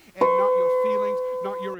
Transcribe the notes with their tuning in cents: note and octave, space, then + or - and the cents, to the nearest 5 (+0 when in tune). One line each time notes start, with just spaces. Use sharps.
B4 +45 C#6 -30